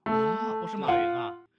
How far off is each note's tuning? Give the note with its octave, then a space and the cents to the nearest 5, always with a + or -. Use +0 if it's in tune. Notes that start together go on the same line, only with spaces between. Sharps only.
A3 +0 A4 -15
F4 -10 F#5 +0